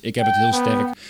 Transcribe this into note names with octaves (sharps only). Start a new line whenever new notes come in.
G5
B3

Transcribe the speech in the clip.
Ik heb het heel sterk